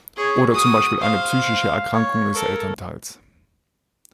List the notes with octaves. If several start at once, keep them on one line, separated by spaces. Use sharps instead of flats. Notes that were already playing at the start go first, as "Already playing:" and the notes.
G#4 C#5
F#4 D#6
C5 F5
C#5
A4 A#4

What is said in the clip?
oder zum Beispiel eine psychische Erkrankung des Elternteils.